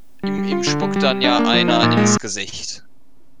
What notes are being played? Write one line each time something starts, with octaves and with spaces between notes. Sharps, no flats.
G3
G3
F4
D3
G3
G3
G3
D4
A#3
F3
D#4
A#2
G#3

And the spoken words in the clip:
ihm, ihm spuckt dann ja einer ins Gesicht.